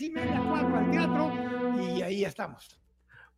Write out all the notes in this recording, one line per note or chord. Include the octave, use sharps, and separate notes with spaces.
F2 A2 B3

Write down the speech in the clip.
y media, cuatro al teatro y ahí estamos.